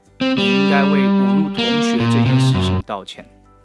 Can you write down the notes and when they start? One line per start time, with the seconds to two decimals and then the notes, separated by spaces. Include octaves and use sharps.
0.21 C4
0.38 G3
1.58 A#3
2.00 A#2
2.26 C3
2.54 F#2